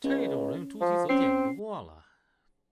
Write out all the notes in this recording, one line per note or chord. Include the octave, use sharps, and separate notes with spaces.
C#2 C#4
F3
C4 C#4 C7